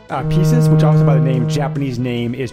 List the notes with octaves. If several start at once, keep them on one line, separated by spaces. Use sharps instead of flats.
D#3